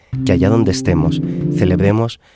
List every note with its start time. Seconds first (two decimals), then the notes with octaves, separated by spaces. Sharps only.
0.13 C3
0.86 D3
1.04 E3
1.23 F3
1.41 D3
1.60 D3